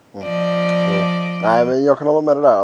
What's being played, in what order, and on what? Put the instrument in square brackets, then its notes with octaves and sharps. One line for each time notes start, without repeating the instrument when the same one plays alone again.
[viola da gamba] F3 D5 D#5